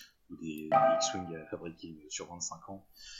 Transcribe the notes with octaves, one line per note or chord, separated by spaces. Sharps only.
E5 G5 D#6